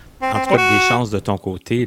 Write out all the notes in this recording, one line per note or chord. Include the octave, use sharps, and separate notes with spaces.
C4
C4
C4
F#4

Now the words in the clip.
en tout cas, des chances de ton côté.